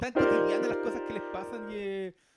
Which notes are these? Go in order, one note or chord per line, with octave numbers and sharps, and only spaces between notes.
D#4 F4 G4 A#4 C5 D5